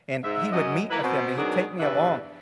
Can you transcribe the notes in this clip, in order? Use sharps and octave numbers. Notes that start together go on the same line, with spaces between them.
G#2 E5
F#2 D#5
E3 A#3 E4 B4
B2 C4
B2 D#3 F#3 D4 F#4 G#4
E2 G2 B2 E3 B4 E5